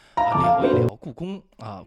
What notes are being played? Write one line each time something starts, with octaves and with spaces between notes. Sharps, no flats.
F5 A#5
F2 A5 D6
F5
D4 F#4 A4 B4 C5
A#2